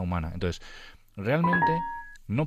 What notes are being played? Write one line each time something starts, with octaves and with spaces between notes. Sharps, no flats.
B5
G#6
A#5